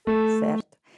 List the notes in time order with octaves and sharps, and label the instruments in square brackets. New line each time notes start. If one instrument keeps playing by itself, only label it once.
[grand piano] A3 [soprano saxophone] A4